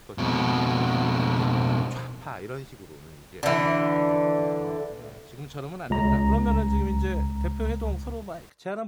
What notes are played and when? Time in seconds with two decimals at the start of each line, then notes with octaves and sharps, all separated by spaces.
0.18 F2 B2
3.43 D3 E3
5.90 C#2 A#5